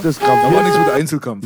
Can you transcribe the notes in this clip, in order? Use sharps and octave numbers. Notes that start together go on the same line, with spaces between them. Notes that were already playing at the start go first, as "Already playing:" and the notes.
G#4
G#4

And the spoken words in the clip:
das Da war nichts mit Einzelkampf.